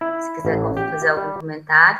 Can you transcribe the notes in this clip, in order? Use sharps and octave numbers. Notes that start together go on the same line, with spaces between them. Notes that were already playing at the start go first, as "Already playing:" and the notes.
E4
A1
G4
G3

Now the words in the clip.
Se quiser fazer algum comentário.